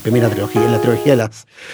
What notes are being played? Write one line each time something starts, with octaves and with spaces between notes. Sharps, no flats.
D#4 F#4
F4 G#4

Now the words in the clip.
primera trilogía, en la trilogía de las,